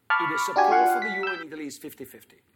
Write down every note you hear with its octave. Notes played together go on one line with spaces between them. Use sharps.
A5 B5 C#6 D6 F6
D4 F#4 G4 G#5
F4 F5 F#5
B6
E6 G6